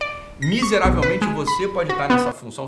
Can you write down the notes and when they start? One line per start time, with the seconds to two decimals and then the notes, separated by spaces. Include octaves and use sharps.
0.01 D5
0.42 A#6
0.62 C#6
0.85 B1
1.02 B4
1.22 G#3
1.47 B5
1.89 F#4
2.10 B3